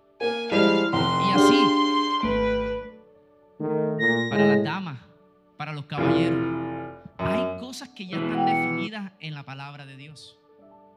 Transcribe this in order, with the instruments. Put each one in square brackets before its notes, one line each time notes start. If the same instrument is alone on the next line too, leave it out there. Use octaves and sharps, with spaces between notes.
[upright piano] A#3 [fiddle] G#5
[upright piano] F3 G3 G#3 [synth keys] E4 [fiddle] F5
[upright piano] F1 F#5 A#5 [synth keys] G5 [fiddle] C6
[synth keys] D4 G#4 [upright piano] F4 G4 D5
[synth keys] G#1 A3 D7 [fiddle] B4
[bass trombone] D#3 [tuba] A3
[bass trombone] A#2 [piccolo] A#6
[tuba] A2 [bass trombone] G#3
[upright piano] F1 E3 F4
F#2
[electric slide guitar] B2 E3
[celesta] F#5 G5
C#7